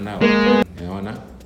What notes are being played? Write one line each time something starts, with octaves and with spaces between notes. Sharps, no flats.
G#3 A#3
B3